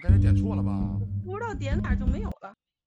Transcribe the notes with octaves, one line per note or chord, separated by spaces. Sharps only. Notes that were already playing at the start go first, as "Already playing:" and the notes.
G2
G#2
G3
G#3
G3
G3